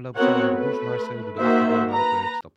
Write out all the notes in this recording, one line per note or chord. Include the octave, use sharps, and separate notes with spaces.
B3 C4 F#4 A#4 C#5 F#5
A3 B4
D#3 A#3 F#4 C5 E5
B4 A#5